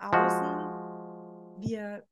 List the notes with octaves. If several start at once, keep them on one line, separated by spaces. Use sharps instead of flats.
F3 G#3 F#4